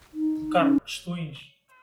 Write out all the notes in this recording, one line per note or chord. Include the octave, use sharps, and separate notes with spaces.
D#4
C#4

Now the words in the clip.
tocar questões